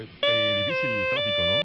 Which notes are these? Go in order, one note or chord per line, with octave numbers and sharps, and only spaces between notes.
D5
C5
D5